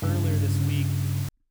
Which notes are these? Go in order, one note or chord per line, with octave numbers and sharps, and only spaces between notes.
G2 C#3